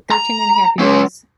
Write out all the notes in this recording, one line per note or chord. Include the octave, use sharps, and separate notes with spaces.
A#5
G#3 C#4